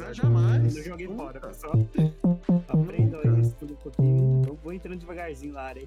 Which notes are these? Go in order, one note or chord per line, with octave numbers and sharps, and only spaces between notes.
A#2
A2
D#3
F3
F3
D#3
A2
A#2
C3